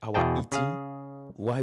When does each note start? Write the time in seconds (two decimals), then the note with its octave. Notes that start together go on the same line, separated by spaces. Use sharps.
0.14 E2 B2 G#4 G5 A5
0.52 C#3 G#4 F5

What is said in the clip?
our eating, why